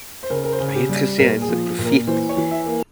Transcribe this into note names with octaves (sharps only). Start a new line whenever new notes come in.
C5
C#3 A#4
A#4
C5
C#3
G4
G3
A#2 A#4
G#4
F3
A#2
A#4
E3 C5
C#5
E3
E5
A#3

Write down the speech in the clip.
hy het gesê hy's 'n profeet.